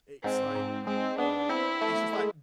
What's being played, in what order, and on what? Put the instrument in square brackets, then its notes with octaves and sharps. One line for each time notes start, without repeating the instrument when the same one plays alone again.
[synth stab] G#2 [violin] C4
[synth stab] G#2
[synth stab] G#3 [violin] C4
[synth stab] B3 [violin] D4
[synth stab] C4 [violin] E4
[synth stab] A3
G#3